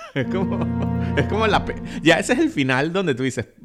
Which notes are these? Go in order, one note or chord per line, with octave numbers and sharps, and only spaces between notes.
F2 B2 F3 A#3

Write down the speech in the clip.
Es como, es como la... Ya ese es el final donde tú dices,